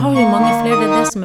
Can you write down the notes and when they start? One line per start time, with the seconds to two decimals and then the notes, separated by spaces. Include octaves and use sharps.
0.15 A#3 C#6
0.36 D#3
0.43 C#6
0.57 D#3
0.71 D#6
0.77 D#4
0.91 D#6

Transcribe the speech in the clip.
har jo mange flere, det er det som